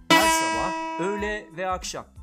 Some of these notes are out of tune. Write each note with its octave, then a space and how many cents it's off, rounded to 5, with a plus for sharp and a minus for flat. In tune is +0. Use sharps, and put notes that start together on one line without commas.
E4 -30